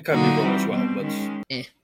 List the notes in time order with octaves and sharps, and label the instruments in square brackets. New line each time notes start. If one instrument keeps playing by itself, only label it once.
[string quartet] D3 F#3 A#3 D#4 F#4
E3 G3 C4
B2 G3 C4
D#3 G#3 C#4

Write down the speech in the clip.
could be wrong as well, but Eh.